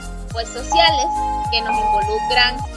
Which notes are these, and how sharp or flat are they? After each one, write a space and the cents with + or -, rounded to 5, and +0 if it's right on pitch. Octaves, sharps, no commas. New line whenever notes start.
G#5 +30
G#5 +35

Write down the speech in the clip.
pues sociales que nos involucran